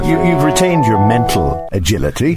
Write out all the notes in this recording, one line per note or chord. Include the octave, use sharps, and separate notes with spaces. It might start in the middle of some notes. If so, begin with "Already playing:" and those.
Already playing: F#3
E5
E5
E3 A5
F#5
F#5
E5